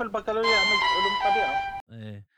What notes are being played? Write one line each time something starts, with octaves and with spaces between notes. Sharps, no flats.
C6
B5
G5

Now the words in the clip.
البكالوريا عملت علوم الطبيعه إيه.